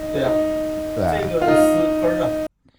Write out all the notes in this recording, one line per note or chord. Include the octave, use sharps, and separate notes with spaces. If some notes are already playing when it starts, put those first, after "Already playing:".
Already playing: D#4
D#4
F4
D#4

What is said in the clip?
对呀，对，这个是根儿啊。